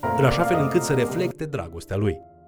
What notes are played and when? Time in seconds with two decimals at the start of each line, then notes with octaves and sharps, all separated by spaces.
0.03 A#2 A3 C4 A#4 A#5
0.28 D5 D6
0.41 F5 F6
0.53 A#2 A3 C4 D#5 D#6
1.05 C3 G3 A#3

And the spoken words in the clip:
în așa fel încât să reflecte dragostea Lui.